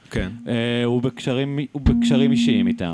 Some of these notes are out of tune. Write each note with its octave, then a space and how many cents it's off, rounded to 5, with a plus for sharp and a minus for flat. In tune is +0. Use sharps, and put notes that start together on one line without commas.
A#3 +25
A#3 +20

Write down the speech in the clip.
כן. אה, הוא, בקשרים, הוא בקשרים אישיים איתם.